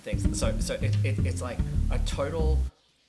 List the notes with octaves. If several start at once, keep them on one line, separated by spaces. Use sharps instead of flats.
G2
D#4
D1
F3
G#2
F2
D3
D1
F#2
C2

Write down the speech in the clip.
things. So, so it, it, it's like a total